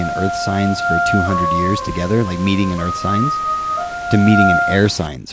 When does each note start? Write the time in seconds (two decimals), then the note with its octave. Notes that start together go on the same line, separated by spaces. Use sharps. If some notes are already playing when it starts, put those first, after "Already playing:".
Already playing: F5
0.76 F5
1.28 C#5
1.78 C5
2.79 D#5
3.78 F5
4.29 F5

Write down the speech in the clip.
in earth signs for 200 years together, like meeting in earth signs, to meeting in air signs